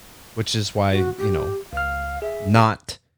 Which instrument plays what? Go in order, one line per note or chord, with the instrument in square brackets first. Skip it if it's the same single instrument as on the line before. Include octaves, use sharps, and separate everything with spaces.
[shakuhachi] F#4
G4
[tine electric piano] C#2 F6 [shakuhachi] F5
[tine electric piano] G#4 [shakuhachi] E5